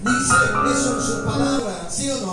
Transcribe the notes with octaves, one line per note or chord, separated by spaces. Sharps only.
B2 E6 F#6
B2
D#6 F6
G#3
D6 E6
C#4
B2
B2
G#3
C#4